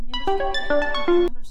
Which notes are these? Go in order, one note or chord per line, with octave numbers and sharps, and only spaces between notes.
B5
G4
C#5
A6
D4
A5
C#6
F4